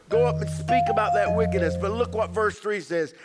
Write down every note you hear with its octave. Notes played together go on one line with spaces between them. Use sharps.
F2 D#3 D#5
F5
G5
F5
F2 F3 D#5
C5